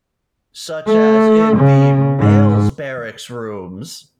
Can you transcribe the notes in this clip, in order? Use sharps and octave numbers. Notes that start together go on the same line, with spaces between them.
A3
C#3
G#2